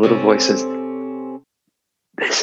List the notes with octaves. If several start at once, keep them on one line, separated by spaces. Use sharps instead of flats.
C3 C4 C#4 A4